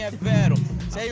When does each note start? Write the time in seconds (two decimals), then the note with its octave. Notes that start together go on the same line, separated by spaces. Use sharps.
0.22 F#3
0.26 B2
0.30 D3
0.34 F3